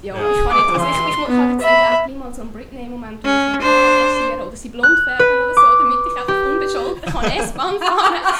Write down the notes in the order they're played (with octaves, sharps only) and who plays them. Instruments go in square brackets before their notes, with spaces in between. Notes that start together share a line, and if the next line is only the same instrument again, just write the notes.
[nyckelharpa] G#4
D6
C6
B3
E5 B5
[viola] C#4
D4 C5
[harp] F#6
B4
D6
G4